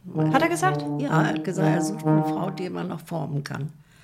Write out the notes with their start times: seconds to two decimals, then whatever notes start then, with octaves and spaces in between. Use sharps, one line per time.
0.15 D#3
0.63 D3
1.10 D#3
1.57 D#3
2.04 D#3